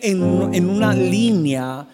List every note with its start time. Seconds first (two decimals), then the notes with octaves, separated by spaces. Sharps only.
0.19 G#2 F3 G#3 C4
0.77 A#2 F#3 C4